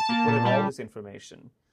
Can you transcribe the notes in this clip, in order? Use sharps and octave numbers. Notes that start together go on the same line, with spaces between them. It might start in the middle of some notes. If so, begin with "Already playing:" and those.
Already playing: A5
A#3
A#2
G3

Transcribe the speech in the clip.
If you put in all this information,